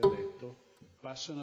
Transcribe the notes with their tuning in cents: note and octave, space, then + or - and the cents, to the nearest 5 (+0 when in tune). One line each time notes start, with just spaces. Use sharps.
G3 +10